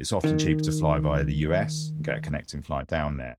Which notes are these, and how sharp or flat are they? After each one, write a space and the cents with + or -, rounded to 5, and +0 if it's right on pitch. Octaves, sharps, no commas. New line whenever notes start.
D#3 -10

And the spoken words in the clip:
It's often cheaper to fly via the US and get a connecting flight down there.